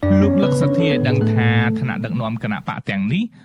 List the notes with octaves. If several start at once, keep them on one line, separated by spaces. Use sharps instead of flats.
F#2 D4 D5
B3 C#4 C#5
C#3 B3 B4
C#4 D4 C#5
D4 A4
B3 B4
A2
G#4
A2 A3 A4
A2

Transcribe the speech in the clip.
លោកលឹកសធាឲ្យដឹងថាឋានៈដឹកនាំគណៈបកទាំងនេះ